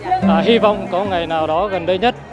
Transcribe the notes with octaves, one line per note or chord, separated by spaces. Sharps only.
G3 F4 C5 E5 F5
C#4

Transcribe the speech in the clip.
À, hy vọng có ngày nào đó gần đây nhất